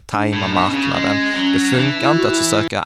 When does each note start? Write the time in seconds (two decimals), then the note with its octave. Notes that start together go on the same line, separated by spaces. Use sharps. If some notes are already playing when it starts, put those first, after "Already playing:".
0.12 D4
0.33 A2
0.39 D4
0.54 B2
0.67 C#4
0.73 C#3
0.94 G#3 C#4
1.34 F#3 C#4
1.75 E3 D4
1.94 D4
2.01 E4
2.17 F#4
2.28 E4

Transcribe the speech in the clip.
tajma marknaden, det funkar inte att försöka